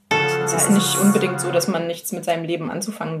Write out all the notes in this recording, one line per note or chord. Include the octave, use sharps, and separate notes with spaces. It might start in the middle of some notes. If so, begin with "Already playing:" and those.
C#3 F3 F#4 A4